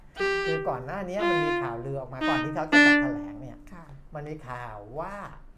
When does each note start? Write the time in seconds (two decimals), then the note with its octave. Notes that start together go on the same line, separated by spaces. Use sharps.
0.17 G4
1.19 F4
2.21 D#4
2.72 D4